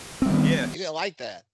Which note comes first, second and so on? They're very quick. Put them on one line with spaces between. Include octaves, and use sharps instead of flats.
C4 G3 D#3 B3